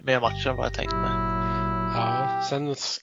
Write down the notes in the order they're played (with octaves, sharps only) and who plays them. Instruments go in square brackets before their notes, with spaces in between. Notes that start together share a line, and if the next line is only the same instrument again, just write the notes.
[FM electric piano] G1 G4 A#6
[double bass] A#2 F#3 [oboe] E4
[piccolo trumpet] G4 [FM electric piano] E6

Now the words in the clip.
mer matcher än vad jag tänkt mig. Ja, sen